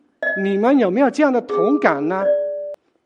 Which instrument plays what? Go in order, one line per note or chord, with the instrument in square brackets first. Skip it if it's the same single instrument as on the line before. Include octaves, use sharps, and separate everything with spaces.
[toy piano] D#5
G#4
D5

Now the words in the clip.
你们有没有这样的同感呢？